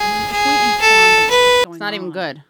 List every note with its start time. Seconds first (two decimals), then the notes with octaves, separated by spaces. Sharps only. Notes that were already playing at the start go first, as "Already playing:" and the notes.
Already playing: G#4
0.31 G#4
0.81 A4
1.31 B4